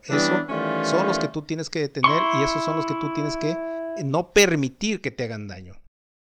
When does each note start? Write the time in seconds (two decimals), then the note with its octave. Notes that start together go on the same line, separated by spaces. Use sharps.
0.10 E3 G3 B3 C#4 D4
0.49 D#3 E3 G3 A3 C#4 F4
2.04 E4 C6 C#6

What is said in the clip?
Eso son los que tú tienes que detener y esos son los que tú tienes que no permitir que te hagan daño.